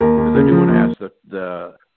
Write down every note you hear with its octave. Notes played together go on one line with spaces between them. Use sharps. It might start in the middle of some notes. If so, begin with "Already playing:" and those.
D#2 A#4
D#2
C#3
F3
D#2